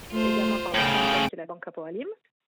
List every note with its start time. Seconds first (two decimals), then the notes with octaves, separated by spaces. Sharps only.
0.12 A3 F4 C5
0.74 A2 C#3 G5 G6 D7